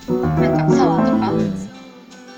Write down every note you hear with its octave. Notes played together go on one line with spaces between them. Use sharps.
F#3 B3
D#2
D#3 F#3 B3 E4
D#3
F#3 A#3 C#4
E3
A3 C4
A2
E3 G3